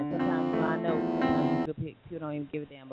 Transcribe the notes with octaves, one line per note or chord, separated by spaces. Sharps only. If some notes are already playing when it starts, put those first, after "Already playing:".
Already playing: D3
E2
F2 C4
A3
E2 F3
C4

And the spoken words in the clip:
And sometimes, you know, I know sometimes you feel people don't even give a damn